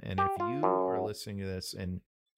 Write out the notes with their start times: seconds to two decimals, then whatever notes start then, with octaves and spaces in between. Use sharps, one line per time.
0.18 G4
0.40 F4
0.63 F#2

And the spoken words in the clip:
And if you are listening to this and